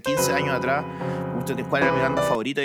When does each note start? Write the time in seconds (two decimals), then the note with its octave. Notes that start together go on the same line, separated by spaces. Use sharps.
0.06 C5
0.17 F2 C#3 F#3 B4
1.00 F2 C#3 F#3
1.81 C#2 C3 E3 G3 B4
2.17 D5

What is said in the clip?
15 años atrás, por mucho tiempo, cuál era mi banda favorita,